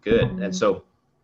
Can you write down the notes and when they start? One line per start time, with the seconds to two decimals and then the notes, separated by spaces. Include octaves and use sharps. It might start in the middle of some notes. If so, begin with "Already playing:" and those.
0.11 A#3
0.16 A3
0.21 B2
0.26 G#3
0.31 F#3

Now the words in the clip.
Good. And so